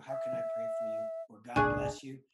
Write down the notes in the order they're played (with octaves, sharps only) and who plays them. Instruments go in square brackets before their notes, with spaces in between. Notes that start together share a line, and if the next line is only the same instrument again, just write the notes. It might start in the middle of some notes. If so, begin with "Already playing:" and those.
[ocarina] E5
[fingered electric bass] G#1 C#2 A#2 [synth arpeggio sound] D4 G#4 [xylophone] G#5 C#6 F#6